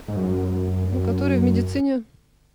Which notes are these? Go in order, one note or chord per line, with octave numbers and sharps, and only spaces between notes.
G#2
F#2
F#2